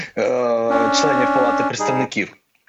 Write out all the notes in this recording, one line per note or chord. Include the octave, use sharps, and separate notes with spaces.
C#4 D4
G3 D#4 G#4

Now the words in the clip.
е- членів палати представників.